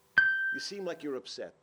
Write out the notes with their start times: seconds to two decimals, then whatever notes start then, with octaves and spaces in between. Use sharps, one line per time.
0.18 G6